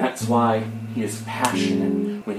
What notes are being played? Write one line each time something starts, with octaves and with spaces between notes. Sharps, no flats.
A2 A3 A#3
F#2 G#3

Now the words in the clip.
that's why he is passionate when